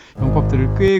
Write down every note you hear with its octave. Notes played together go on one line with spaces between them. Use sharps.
G#1 G#2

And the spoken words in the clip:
영법들을 꽤